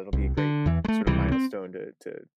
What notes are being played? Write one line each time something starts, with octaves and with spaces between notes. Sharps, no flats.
C2
D3
E2 E3
G#3 A3
C#2 C3 E3 G3
C4